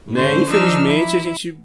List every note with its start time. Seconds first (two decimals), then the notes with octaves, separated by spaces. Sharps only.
0.14 D3 C#4 C5
0.50 F3 D4 D#4 E6 F6
0.87 E4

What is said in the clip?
Né? Uhum. Infelizmente, a gente.